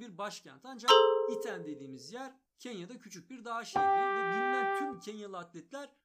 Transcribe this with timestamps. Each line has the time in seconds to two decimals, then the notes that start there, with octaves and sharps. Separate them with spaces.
0.88 G#4 A4 C5 A#5 C6 E6
3.76 G4 G5 D6